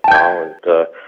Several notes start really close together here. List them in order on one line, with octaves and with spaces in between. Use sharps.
A5 G5 G6 G#6